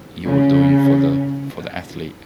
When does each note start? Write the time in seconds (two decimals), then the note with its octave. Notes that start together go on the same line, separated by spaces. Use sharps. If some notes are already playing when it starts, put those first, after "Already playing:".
0.25 C#3